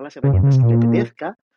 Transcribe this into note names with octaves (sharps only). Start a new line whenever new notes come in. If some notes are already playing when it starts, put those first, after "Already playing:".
C#3
F#2
C#3
C3
A#2